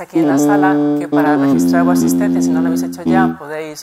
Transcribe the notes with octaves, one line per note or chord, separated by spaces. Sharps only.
E3
D3
C#3
D3
D3
D3
C#3
E2
F2
E2
F2
E2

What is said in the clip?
aquí en la sala que para registrar vuestra asistencia, si no lo habéis hecho ya, podéis,